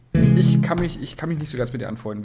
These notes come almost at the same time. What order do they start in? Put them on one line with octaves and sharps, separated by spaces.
E3 A3 C3 G#3